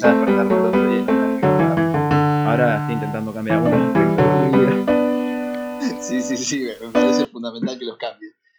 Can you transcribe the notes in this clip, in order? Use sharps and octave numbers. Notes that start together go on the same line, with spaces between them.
A3 C4
G3 B3
F#3 A3
G3 B3
A3 C4
D3 F#3
E3
E3
D3
D3
E3
D4
A3 C4
E3 G3
D3 F#3
G3 B3
B3 D4
B3 D4